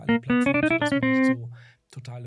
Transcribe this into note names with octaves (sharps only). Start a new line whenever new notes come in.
A#3
B3
C#4
D4
D#4
E4
D4
C#4
C4